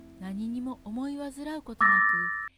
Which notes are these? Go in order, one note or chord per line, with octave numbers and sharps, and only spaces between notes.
D6 E6 A6 A#6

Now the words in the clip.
何にも思い煩うことなく